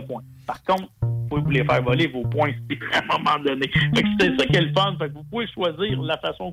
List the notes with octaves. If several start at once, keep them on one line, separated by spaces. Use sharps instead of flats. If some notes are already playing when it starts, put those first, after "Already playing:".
Already playing: C3
A#2
D3
D#3
D3
C3
C3
A#2
D#3
D3
A#3
G#3
D4
C4
D3
C3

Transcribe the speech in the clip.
points. Par contre, vous pouvez vous les faire voler vos points à un moment donné. Fait que c'est ça qui est le fun. Fait que vous pouvez choisir la façon